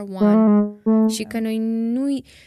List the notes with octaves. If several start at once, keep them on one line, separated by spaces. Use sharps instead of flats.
G#3
A3
G#3
A3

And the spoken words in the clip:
one și Da. că noi nu